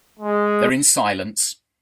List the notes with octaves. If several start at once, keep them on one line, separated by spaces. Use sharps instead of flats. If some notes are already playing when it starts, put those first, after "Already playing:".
G#3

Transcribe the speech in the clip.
They're in silence.